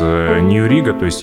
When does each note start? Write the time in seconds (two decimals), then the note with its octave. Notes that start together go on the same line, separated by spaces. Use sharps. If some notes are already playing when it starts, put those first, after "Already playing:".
Already playing: E4
0.27 A3
0.69 C4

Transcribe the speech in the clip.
New Riga. То есть